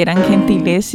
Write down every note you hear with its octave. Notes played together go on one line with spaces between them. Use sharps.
F#3
D#3 C4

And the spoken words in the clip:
eran gentiles